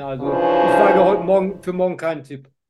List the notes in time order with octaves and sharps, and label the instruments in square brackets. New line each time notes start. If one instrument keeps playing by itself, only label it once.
[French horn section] C#3 E3 F3 C#4 D4 F#4